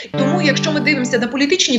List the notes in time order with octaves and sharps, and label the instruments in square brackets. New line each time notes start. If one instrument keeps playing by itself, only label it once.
[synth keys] D3 G3